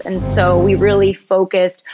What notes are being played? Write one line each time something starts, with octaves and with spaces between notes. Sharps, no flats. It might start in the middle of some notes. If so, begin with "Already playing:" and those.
G1 F#2 C3 C4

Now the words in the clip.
And so we really focused.